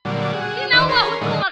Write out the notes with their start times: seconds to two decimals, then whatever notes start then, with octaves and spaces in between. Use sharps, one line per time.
0.05 A#2 D3 F#3 G3
0.33 F#4 G#4
0.73 D#2 D#3 E3 B4 D5 E6
0.89 G#4 A#4 C#5 B5 C6
1.10 C#4 A#4
1.21 A2 D3 D#3 F#3 G#3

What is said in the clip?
kinaua huduma